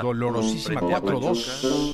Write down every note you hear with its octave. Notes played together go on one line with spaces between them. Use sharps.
A#2
A2
F2
G2
A#2
C3
D3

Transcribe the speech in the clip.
Dolorosísima, Frente a 4-2.